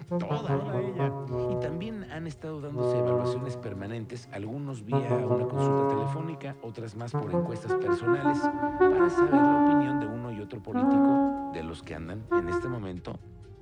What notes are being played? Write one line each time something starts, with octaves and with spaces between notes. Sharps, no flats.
F3
D3
C#3
B2
C#3
B2
B2
C#3
B2
B2
C#3
D3
F3
F#4
F4
F4
D4
D4
D4
F#4
F4
F4
C#4
D4
B3
C#4
F4
F4